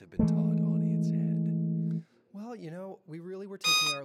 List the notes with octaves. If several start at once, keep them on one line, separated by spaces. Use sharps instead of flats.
E3 G#3 A3
D#6